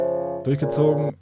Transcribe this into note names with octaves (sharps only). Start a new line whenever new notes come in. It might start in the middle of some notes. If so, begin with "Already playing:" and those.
Already playing: C#3 F3 C5 E5
A#2 C#3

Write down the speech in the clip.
durchgezogen.